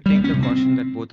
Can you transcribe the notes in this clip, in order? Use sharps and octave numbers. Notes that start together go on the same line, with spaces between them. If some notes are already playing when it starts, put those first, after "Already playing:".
G3
B3
C#4
C3
C4